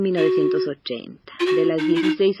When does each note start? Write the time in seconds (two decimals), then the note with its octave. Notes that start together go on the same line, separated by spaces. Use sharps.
0.17 F#4
1.40 F4
1.46 F#4
1.78 D#4
1.95 E4
2.03 D#4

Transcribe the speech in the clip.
1980. De las 16